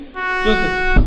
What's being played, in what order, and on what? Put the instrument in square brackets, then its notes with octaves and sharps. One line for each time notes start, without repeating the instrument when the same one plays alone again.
[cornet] F#4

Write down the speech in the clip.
Entonces,